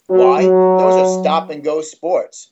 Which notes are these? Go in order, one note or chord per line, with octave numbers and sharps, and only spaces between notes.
F#3
F#3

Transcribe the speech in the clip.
Why? Those are stop and go sports.